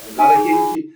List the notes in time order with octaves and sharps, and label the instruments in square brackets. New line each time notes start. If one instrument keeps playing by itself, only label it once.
[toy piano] D#4 G#5
G#4
F4